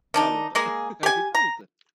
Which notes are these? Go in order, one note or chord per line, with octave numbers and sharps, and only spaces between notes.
D#3 D4 D#4
G#3 A#3 G#4
G4 G#5
A#5